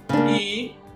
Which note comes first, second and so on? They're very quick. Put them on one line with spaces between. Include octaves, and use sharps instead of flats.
C#3 D4 A#3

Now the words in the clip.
e